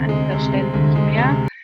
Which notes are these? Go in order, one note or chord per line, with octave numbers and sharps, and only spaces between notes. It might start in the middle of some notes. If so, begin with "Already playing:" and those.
Already playing: D2 C3 C4
G#3
C3
C4
D2
G#3
C3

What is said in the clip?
an dieser Stelle nicht mehr.